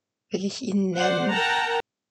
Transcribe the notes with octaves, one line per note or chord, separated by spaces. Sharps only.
C5 D5 F#5
A#4 F#5 G5 A5 A#5